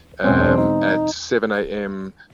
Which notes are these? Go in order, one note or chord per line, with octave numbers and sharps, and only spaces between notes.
E2 B2 G#3 C4 C#4
D4
D#4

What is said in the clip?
um, at 7 a.m.